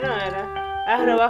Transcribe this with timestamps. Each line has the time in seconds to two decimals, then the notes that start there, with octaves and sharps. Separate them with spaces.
0.01 D2 G4 G#6 B6
0.56 G5
0.98 A#3 E4 G#4 A#4 B4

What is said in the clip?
¿no era? Arroba